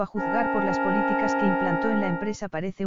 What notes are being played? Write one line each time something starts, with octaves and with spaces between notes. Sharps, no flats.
C3 C#4 A#4 A5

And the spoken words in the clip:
a juzgar por las políticas que implantó en la empresa parece